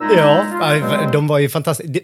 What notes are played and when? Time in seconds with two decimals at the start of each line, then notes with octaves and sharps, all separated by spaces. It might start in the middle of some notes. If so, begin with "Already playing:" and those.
0.01 A#2 G#3 D#4 E4 A#5 E6
0.51 F4
0.80 G2 F#3 G#3 C4